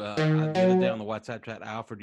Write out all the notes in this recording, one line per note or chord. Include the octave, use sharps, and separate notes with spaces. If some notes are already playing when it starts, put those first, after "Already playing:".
D#3
F#3